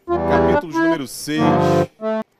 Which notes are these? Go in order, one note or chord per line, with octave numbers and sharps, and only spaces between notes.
E2 E3 G3 F4
E4
D4
E4
G2 D3 F3 A#3
A3